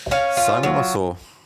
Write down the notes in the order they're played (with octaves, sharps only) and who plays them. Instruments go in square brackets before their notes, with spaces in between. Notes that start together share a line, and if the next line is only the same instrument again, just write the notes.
[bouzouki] C#4 F5
F4
F#3